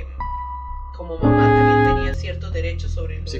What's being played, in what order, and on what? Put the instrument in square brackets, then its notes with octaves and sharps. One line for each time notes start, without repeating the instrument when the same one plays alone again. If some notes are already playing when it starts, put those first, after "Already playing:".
[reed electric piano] B5
[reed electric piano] A2 C4 D4 [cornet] G#4